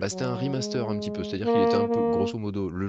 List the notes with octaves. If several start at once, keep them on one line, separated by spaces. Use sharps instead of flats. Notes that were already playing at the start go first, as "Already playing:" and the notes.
F#3
G#3
A#3
A#3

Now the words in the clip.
Bah, c'était un remaster un petit peu, c'est-à-dire qu'il était un peu, grosso modo, le